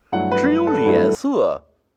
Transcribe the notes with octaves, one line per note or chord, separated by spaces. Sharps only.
G2 F#3 A3 E4 F#5
B4
A4
G2 F#3 A3 E4